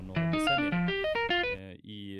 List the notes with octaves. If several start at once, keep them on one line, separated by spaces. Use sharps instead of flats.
E3
D#4
F5
D4
F3
G4
D#5
A#4
F4
B4